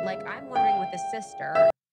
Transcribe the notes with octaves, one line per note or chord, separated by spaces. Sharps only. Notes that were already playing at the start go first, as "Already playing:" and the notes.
Already playing: E5
G5
E5